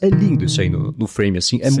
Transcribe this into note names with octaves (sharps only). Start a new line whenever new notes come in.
B2 D3 D#3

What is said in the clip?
É lindo isso aí no, no frame, assim, é Sim.